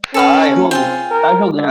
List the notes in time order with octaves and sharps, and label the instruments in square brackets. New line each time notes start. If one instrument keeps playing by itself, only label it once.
[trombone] C#4 [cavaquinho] A4 B4 F5
[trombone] C4 [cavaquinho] F4 G#4 G5
[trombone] A#4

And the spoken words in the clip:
ah, jogo, tá jogando.